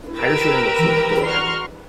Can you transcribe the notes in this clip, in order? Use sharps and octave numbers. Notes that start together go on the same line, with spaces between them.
G4 A#4 B4 E6 D7
F#4 A#5 C6 C#6 F6